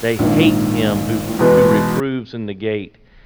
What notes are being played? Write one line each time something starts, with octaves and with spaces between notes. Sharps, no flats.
A#1 G#2 D#3 A#3
E2 B2 G#3 B3